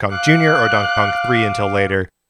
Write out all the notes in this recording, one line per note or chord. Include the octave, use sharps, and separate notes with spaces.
F5 D6 F#6